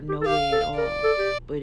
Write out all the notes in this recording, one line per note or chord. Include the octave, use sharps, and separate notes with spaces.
G4
A4
G4 F5
A4
A#4 D5
A4
G4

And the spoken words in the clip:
no way at all. But